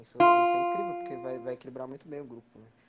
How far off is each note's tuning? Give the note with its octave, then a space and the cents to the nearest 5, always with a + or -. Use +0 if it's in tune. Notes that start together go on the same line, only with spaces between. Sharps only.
F4 +0